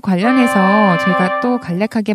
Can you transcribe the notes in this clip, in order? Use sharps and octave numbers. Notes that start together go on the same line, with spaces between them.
C4 D5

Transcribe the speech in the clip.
관련해서 저희가 또 간략하게